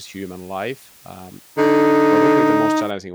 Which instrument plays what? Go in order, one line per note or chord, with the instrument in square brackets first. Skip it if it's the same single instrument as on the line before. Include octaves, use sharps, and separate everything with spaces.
[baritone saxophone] D3 [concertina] D#4